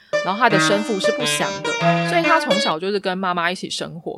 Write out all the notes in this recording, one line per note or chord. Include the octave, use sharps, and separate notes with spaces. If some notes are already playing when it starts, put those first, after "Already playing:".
D5
D#3
D4
D5
D3
G3
A#4
E3
D4
C#5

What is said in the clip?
然后她的生父是不详的，所以她从小就是跟妈妈一起生活。